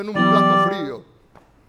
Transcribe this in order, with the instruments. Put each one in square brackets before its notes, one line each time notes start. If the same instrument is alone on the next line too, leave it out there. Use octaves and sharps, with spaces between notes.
[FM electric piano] E3 F#3 B3 [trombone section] G3 [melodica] D5